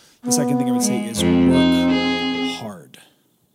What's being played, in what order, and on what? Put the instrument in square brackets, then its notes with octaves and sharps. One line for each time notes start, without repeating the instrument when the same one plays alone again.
[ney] B3
[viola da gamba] G#3
[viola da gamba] F2 G#3 [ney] C4
[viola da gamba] D#4
G#4